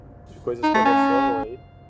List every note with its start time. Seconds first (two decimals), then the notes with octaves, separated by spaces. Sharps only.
0.63 D#4
0.74 A3
0.85 C#4